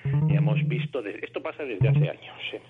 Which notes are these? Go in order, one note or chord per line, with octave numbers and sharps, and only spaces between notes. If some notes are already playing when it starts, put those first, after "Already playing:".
C#3
D3
D#3
D3 E3
C3
C#3
D3